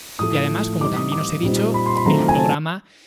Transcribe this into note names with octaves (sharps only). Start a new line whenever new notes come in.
A2 F3 A3 D#6
E3 G3 C4 D#4 D6
D#6
D6
A#2 G3 C4 D#4
B5
C6
B5
D#3 F#3 A3 C4 F4 A#5
G#5
A5